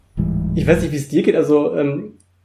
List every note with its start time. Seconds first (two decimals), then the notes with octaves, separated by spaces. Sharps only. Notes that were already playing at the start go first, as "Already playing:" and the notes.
0.17 D1 G#2 E3 G3